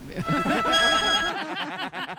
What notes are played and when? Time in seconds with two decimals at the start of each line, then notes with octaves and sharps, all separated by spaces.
0.24 E5
0.72 G#6